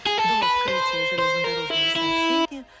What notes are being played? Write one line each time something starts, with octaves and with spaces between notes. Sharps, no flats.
G#4
A4
B4
C5
C5
A#4
E4
E4